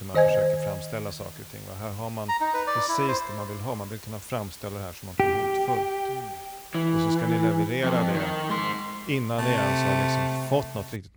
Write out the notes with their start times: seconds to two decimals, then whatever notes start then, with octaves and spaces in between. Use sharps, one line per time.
0.15 D#3 C5 D#5 G#5 G#6
2.29 A#5
2.40 D#4
2.54 B4
2.67 D5
2.88 E4
3.08 C5
5.20 G4
6.75 E3
7.84 F2
8.14 D#3
8.50 G#2 C6
9.39 C3 A3